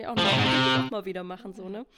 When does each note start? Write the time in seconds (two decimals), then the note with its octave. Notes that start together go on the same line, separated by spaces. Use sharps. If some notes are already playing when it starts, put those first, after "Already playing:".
0.18 F3
0.25 G3
0.31 C3
0.38 G#2
0.44 C3